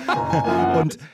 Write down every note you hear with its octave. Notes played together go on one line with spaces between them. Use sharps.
G#5
F#1 A#5
G#5
F#2 F3 A#3 G#5
F#5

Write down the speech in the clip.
Und